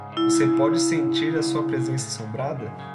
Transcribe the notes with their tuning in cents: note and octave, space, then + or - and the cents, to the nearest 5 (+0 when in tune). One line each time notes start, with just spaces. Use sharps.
E4 +10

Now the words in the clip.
Você pode sentir a sua presença assombrada?